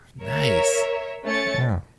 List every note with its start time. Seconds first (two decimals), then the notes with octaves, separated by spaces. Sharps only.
0.23 A#4 C#5 E5
1.24 A3 C#4 C#5 A6 C#7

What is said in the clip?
Nice. Yeah.